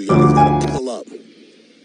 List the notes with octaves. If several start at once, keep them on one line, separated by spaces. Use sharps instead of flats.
D2 D3 F3 D6
D6
G#5